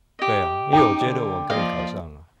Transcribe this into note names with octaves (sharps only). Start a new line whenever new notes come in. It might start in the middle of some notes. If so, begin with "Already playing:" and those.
G4 D#5
D#4 G5 D6
D3
F3 A#3 D5 D#5 F5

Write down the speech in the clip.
对啊，因为我觉得我可以考上啊。